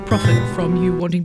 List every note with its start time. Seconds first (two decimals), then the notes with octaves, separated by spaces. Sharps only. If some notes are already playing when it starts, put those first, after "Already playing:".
Already playing: G3
0.11 G#2 G#3
0.25 A#2
0.31 B3
0.51 B2
0.72 B2